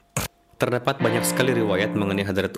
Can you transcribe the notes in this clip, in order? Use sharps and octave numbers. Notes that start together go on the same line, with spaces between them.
F3 D4 C5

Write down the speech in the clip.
Terdapat banyak sekali riwayat mengenai Hadrat